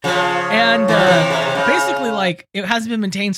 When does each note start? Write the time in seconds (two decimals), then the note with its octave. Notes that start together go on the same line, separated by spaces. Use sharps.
0.04 C#3 F3
0.88 E3
0.97 F3
1.07 C3 E3
1.30 C#3
1.42 C3
1.55 C#3